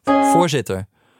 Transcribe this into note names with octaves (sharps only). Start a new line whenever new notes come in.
C#4 G#4 D#5 G#5